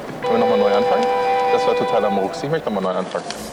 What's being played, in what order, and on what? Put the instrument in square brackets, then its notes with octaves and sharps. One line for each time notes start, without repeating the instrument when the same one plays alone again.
[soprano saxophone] B4 [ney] G5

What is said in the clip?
wenn wir nochmal neu anfangen. Das war totaler Murks. Ich möchte nochmal neu anfangen.